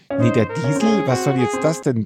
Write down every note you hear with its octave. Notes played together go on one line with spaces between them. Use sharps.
C#4
D#4 C5
A#4
C#4
C4 G#4
C#4
C4 F#4
G#4
C4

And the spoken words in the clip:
nee, der Diesel, was soll jetzt das denn?